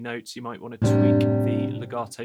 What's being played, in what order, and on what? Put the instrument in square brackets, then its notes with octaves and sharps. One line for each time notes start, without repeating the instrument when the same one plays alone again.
[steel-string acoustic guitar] F#2 C3 G3 [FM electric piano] A2 D4